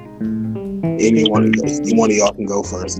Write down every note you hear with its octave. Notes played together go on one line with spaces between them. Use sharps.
A2
G3
E3
D#3
A2
D3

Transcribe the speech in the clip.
Any one of y'all, any one of y'all can go first.